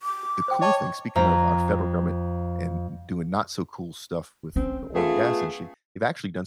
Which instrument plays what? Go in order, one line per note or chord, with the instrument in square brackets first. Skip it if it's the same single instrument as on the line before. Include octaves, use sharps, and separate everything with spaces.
[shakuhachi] D6
[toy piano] C5 G5
[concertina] C#5 [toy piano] D#5 A5 C#6
[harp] F2 A#5 B6
[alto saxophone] C4 [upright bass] C#4
[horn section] A3 B3 [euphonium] F4 [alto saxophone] G#4